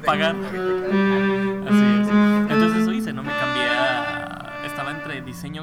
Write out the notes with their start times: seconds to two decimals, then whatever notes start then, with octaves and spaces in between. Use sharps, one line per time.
0.11 G3
0.50 F#3
0.89 G3
1.69 G#3
2.08 G#3
2.48 A3
3.27 D4
4.46 D4